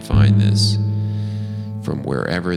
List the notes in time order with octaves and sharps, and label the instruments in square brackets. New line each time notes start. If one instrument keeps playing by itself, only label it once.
[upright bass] G#2 G3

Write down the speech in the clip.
find this from wherever